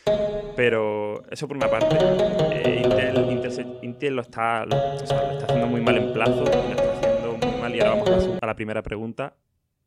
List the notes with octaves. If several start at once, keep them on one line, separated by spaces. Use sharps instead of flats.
G#3
C#4
D#4
D#3
F#3
G#3
D#3
B2
B2
G#2
B2
C#3
C#3
C#3
B2
B2
C#4
B3
C#4
C#4
B3
G#3
F#3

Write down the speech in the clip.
Pero eso por una parte. Eh, Intel, Intel, Intel lo está, lo, o sea, lo está haciendo muy mal en plazos y lo está haciendo muy mal. Y ahora vamos a la, a la primera pregunta